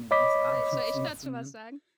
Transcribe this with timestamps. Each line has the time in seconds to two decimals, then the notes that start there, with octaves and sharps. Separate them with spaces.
0.11 C#5 D#5 B5 D6 B6